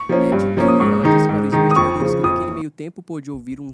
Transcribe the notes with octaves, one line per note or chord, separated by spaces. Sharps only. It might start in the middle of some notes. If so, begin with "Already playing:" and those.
Already playing: C#6
F3 A#3 C#4
G2
F3 A#3 C#4
D#6
G#2 C#6
D#3 G#3 D#4
G#2
D#3 G#3 D#4
D#6
F2 C#6
C#3 F3
F2 D#6